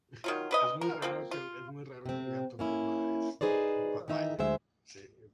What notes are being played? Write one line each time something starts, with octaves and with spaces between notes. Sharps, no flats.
D#3 F#3 F4
D4 B4 D#5
A#4
F3 A#3 C4
F4
C3 C4
A#3 C#4 E4
D#4 G#4 B4 C5 D5
D#3 E3 D#4 E5
D2 G#3 C5 E5